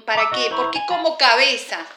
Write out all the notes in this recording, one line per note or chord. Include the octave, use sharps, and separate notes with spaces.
A#5 D6 E6
F#4 D#5
E4 C5 A#5 B5 C#6
G#5
F5 G#5 A5 B5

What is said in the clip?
¿Para qué? Porque como cabeza.